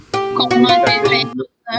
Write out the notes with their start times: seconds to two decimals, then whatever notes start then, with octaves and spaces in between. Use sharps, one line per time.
0.14 G4
0.51 F#4
0.69 F4
0.87 G#4
1.05 G4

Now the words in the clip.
Como não nós está servindo.